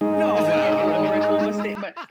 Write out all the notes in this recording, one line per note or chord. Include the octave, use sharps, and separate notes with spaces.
G#3 D#4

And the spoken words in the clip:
No, or, well, or an overstatement.